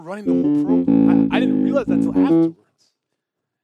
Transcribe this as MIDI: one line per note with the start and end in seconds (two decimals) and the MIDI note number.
0.26 0.41 41
0.43 0.62 50
0.67 0.80 41
0.87 1.24 33
1.31 1.75 32
1.87 2.08 33
2.15 2.24 42
2.29 2.45 52